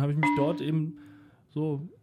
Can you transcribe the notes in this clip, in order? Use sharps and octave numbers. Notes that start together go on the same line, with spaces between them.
D4